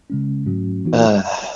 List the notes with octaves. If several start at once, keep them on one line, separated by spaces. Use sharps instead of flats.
C#3 G#3 C#4
G#2 F#3 A3 C#4 F#4
E3 B3 D#4 F#4